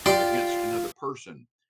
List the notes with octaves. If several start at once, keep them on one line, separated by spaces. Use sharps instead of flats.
F4 G4 D5 C6